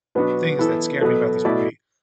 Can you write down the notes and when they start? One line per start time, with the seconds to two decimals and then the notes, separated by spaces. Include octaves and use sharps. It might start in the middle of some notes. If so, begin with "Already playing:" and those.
0.15 B2 F#3 B3 D4 F#4 B4
0.59 E3 B3 E4 A4
1.01 B2 F#3 B3 A4
1.45 B2 A3 E4 F#4 D5